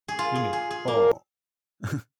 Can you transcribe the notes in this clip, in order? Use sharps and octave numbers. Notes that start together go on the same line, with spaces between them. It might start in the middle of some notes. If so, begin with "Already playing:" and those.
G#4
F4
G#4
G#4
G#4
A#3